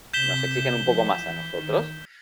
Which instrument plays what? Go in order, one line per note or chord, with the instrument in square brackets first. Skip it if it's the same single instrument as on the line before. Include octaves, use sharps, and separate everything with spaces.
[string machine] C3 [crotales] G6 B6 E7 G7
[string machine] C3
F3
E3
D#3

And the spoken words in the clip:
nos exigen un poco más a nosotros.